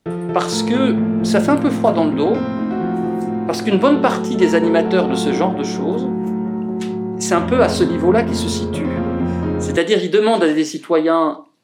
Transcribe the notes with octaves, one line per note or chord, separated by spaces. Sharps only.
F3 A4
F3 A4
A2 A#4
A2 A4
F3 A#3
F3
A3
A2
C4
A#3
A2
F3 A#3
F3 C4
A#3
A2 C4
A2 D#4
F#4
F3 F4
F3
A2
A2
F#3 F#4
F#3 A4
A2
A4
A2 A#4
F#3 A4
F#3 F#4
A2 F4
A2 D#4
F#3
F#3
A2
A2
F#3
F#3
A2
A2
F2 C#4
C#4
C#3 C4
F2 C4
F3 A3
F2 A#3
C#3
F2 C#4
C4
F3 A#3
C4
F2 C4
C#3 D#4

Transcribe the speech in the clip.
parce que ça fait un peu froid dans le dos, parce qu'une bonne partie des animateurs de ce genre de choses, c'est un peu à ce niveau-là qu'ils se situent. C'est-à-dire, ils demandent à des citoyens